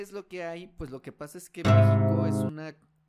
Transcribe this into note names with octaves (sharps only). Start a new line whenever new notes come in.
G#2 C3 E4